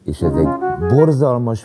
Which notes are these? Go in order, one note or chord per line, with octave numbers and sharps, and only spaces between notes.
C#3 G#3 C#4 F4
D#4
F4
F#4
G#4
A#4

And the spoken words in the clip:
és ez egy borzalmas,